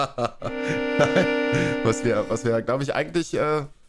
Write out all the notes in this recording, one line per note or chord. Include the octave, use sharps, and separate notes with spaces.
C4 D4 A#4